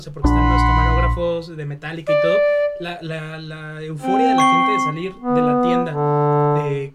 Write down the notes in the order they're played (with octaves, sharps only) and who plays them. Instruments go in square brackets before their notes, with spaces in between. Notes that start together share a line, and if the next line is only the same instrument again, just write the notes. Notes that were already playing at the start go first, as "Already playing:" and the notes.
[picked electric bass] A#1 D4 [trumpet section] F#5 B5 C6
[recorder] D5
[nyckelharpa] C4 G5
[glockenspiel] C#6 C7 G7
[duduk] B3
D3